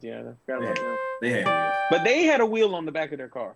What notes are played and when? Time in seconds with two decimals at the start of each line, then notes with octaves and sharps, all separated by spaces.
0.57 C5
1.46 D5 G5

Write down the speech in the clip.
Yeah, I forgot about Yeah. them. They had wheels. But they had a wheel on the back of their car.